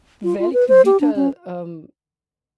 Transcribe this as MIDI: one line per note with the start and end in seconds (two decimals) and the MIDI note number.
0.24 0.34 65
0.39 0.52 65
0.53 0.67 71
0.68 0.82 72
0.86 0.97 67
1.01 1.10 62
1.16 1.28 61